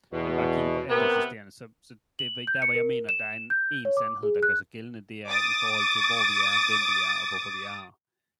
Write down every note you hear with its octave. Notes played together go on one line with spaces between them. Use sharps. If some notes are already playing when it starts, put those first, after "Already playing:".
E2 B2
C3 B3 A#4
F#7
G6
C#7
A#4
E7
G6
C#5
D6
G#4
F#6
D6 D#6 A6